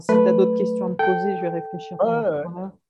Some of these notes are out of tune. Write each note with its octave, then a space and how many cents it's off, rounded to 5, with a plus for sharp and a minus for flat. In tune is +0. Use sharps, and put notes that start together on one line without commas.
F#3 +0 A3 +0 B4 +0
A4 +0 G5 -15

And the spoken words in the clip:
Si tu as d'autres questions à me poser, je vais réfléchir.